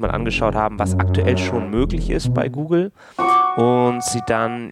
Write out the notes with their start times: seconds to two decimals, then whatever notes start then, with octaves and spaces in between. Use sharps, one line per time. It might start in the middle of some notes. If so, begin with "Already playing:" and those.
0.05 F#1
0.78 F#2
1.77 E1
2.24 B2
3.18 F#4 C#6 D6